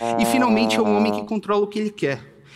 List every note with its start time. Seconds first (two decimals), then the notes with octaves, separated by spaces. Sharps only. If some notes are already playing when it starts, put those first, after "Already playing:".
Already playing: A#2
0.46 A2
0.83 G#2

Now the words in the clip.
E, finalmente, é um homem que controla o que ele quer.